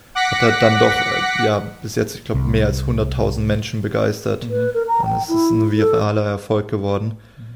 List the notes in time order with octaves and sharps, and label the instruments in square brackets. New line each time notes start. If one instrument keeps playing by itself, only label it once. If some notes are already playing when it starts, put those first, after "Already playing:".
[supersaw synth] F#5 D6 F#6 A#6 B6 C#7
[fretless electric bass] C2
[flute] B4
A#4
A#5
G5
E4
A4